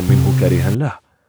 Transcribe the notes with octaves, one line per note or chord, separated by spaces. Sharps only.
C3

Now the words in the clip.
منه كارها له